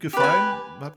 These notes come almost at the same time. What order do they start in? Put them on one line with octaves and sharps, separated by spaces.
G4 B4 A5 G#5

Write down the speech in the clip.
gefallen. Hab